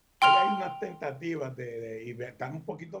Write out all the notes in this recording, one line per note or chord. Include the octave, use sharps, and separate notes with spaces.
G5 C6 F6 F7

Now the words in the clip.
ahí hay unas tentativas de, de y están un poquito